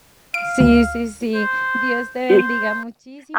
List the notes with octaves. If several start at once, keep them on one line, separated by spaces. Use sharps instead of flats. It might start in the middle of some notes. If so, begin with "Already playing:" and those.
F5 D7
D2
C5
C5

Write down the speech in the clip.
Sí, sí, sí. Dios te bendiga muchísimo.